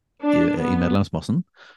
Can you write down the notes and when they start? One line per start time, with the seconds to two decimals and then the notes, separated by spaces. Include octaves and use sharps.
0.22 D4
0.58 B3